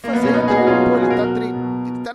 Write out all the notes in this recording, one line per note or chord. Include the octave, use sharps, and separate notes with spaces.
A#3
B3
B2 F#3 A#3 C#4
B3 D#4
G#4
D#4 F#4
B2 F#3 C#4 F4
F#4
G#4
B2 F#4 A#4
F#3
B2 F#3